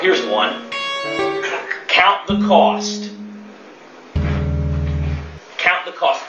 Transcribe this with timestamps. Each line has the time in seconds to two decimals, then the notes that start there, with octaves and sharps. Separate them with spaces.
0.05 F3 A#3 C#5
0.73 C#5
1.03 D3 E4
1.19 G4
2.30 G#3
4.15 D#2 C#3 G3